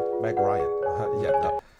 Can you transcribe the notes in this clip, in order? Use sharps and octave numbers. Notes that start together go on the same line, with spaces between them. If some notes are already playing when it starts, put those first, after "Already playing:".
Already playing: F4 G#4 B4 D5 F#5
F4
G#4 B4 D5 F#5
G#4
C#5 G#5
G#4
C#5 G#5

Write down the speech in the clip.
Meg Ryan 啊演的。